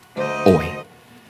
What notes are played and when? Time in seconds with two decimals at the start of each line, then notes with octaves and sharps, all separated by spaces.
0.16 D2 A3 C5 D#5 G6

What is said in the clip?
hoy